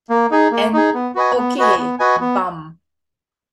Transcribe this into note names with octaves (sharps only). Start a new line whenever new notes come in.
A#3
D#4 G#4
A#3
D#4 G#4
B3
F#4 B4 D#5 G#5
B3
F#4 B4 D#5 G#5
B3
F#4 B4 D#5 G#5
B3